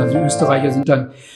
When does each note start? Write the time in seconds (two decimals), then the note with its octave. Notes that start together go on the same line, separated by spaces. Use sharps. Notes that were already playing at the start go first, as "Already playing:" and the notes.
Already playing: A2 E3 A4 C5 D5
0.15 D5 F5
0.39 E5 G5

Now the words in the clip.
Also die Österreicher sind dann,